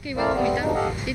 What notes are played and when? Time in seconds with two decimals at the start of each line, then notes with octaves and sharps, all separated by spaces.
0.17 A3 E4 A#4 D5 F5
0.34 G3 B3 C4
0.61 G2 B2 F3 G#3 D4 D#4
0.74 G4 A4 D#5 F5 F#5